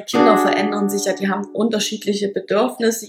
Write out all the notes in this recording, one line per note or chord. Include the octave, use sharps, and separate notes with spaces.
D4 F#4 G#4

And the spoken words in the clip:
Kinder verändern sich ja, die haben unterschiedliche Bedürfnisse,